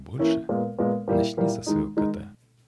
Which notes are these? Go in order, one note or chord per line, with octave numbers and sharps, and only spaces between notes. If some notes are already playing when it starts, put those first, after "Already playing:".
E3 A#3 C#4 E4
A#2 G#3 B3
A#2 G#3 B3
A#2 G3 A#3 E4
A#2 G3 A#3 E4
D#3 G#3 D#4
D#3 G#3 D#4